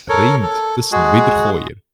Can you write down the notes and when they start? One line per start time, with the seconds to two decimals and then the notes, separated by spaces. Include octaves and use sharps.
0.09 A4 A#4 C#5
0.43 A4
0.92 G#3 F#4 G#4